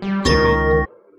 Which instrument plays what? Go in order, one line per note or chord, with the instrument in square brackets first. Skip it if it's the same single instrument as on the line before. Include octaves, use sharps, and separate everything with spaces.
[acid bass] G3
[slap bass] C#2 [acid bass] D#3 [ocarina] A#4 [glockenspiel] C#6 A6 A#6